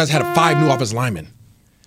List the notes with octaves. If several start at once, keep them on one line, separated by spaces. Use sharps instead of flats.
F4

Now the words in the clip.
guys had a five new offensive linemen.